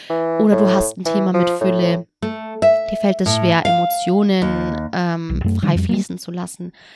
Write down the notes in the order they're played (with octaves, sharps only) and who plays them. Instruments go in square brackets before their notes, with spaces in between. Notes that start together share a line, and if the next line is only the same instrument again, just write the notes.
[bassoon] E3
A2
E3
F3
A2
[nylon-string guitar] A3
E5
A2
F5
D#2
[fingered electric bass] B1
F#2 A3
D3 D#3 G3
F2 G3
G3 A3 A#3